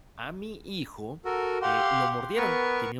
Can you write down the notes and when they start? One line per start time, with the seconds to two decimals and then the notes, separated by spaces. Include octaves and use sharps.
1.25 F#4 A4 A#4
1.62 G4 F5 F#5 C6
2.37 B3 A#4 C#6